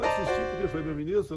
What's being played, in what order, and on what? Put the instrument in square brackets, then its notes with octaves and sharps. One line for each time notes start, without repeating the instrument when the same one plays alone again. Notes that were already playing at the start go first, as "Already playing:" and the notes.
[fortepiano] C5 D5 D#5 A5 A#5
F#4 C5 D5